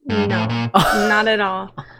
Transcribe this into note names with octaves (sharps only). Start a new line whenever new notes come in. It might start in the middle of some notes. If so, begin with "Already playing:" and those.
G2
A2
A#2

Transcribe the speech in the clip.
No not at all.